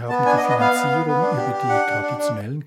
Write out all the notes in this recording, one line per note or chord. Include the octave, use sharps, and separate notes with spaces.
B3 A5
D4 G#5
D#5
B3
D#5
B3 F5
B3
B3
B3
D4
G4
G4
D4 F#5
D4
D4
D4